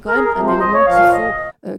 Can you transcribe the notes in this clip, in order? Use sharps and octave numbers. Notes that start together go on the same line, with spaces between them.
A#4
G#4
A#4
C3 F3
C5
D#5
C#5
A#2 F3 F5
D#5